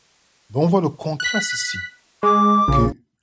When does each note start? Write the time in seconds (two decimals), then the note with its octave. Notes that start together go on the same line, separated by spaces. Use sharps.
1.20 F#6 B6
2.23 G#3 D6
2.68 A#1 C#3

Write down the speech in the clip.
Donc on voit le contraste ici. Que